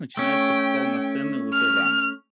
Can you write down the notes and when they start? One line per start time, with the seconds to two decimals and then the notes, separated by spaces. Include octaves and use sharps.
0.17 A3 C#4 G5
1.53 F6